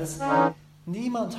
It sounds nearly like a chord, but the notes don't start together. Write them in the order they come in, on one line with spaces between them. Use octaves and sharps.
C#4 D3 D#4 E3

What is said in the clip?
es niemand